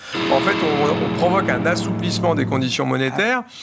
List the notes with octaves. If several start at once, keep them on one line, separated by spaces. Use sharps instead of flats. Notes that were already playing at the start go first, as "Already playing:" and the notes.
A2 F3 F#3 D#4 E4 G#4